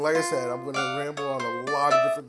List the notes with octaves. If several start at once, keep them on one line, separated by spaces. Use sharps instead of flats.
F4
D5 F5 F#5
C#5 D#6
C5
D5
D5 E5 D#6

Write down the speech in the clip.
like I said, I'm going to ramble on a lot of different